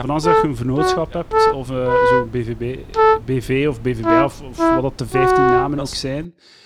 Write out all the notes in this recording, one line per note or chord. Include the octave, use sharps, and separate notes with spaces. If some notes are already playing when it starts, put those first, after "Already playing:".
A4
F#4
A4
B4
A4
E4
E4
F#4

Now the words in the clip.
Van als dat je een vernootschap hebt, of eh, zo'n BVB, BV of BVB, of, of wat dat de 15 namen ook zijn,